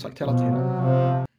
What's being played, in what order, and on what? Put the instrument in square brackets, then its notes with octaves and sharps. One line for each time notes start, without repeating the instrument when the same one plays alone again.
[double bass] B2 [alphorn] F3
[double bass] C3 [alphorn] F#3
[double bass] C3 [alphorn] F3